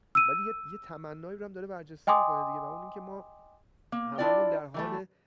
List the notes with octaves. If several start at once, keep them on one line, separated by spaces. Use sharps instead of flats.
E6 D#7
D#5 G5 G#5 C6 D6 D#6
A#3
D4 E4 F4 D5 G5
E3 G3 A3